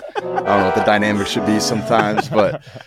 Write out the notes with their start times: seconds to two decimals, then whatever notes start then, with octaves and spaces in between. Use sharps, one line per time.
0.18 B2 F3 F#3
0.45 G4 A#4 B4 E5 F#5 G5
0.94 F2 D4 E4
1.14 G4 A4
1.33 C#3 A3 B3 D4
1.81 F#2 A3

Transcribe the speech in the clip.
I don't know what the dynamic should be sometimes, but